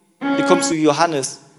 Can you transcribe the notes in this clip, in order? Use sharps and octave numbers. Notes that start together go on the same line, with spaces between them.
C#4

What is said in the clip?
Sie kommen zu Johannes,